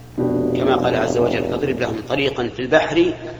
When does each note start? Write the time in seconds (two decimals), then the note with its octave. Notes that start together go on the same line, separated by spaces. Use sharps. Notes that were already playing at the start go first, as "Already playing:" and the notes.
0.17 F1 B2 D4 G4